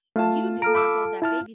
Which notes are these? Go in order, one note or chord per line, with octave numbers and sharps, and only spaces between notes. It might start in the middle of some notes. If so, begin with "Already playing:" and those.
A3 F4 A5
A4 A#5 F6 D7
B5 D6 E6
E4 A5 F6